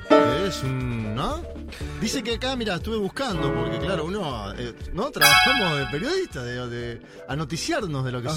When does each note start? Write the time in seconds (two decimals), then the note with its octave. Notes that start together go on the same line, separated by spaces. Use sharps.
0.10 D4 A4 D#5
3.35 D3 E3 E4 G#4 C#5
5.21 F#5 G#5 C#6 E6 G6 G#6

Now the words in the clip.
que es un. ¿No? Dice que acá, mira, estuve buscando, porque claro, uno. eh, ¿No? Trabajamos de periodistas, de, de- a noticiarnos de lo que Ajá.